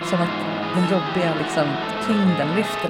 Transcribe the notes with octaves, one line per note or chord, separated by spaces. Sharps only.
E3 F4
G#2
E3
E3 G#4
A4
E3
G#4
E3 G4
A3 F4
F4
E3 F#4
A3 F#4
G#2 A4
A4
G#2
A4
G#2 G#4
B2 A4
A3 G#4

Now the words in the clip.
som att den jobbiga liksom, tyngden lyfter